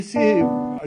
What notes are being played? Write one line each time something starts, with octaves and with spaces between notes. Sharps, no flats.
D4
B3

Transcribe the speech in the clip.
se a